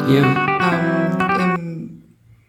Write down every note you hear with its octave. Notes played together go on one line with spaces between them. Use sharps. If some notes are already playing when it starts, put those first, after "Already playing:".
Already playing: D3 G3 B3
F#4
F#4
G4
F#4
F#3 C4 E4
F#4
G4
F#4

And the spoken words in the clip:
Ja. Ähm, im,